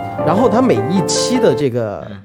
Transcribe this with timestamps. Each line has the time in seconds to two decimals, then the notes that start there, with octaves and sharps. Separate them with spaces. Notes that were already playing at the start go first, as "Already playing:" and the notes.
Already playing: A1 G2 D3 F3 F5 G5
0.18 A1 G2 D3 F3 D5
0.37 C5
0.76 G4
0.96 D#2 D3 F3 A4
1.16 C5
1.35 A4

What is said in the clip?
然后他每一期的这个